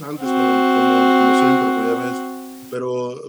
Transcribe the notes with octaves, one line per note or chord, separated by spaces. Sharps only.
C4 F#4